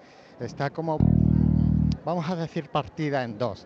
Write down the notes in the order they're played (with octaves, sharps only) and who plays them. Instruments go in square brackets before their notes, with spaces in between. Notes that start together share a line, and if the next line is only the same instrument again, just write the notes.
[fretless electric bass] D#1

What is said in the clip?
está como, mm, vamos a decir, partida en dos.